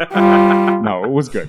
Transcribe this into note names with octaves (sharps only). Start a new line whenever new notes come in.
G3 F4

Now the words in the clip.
No, it was good.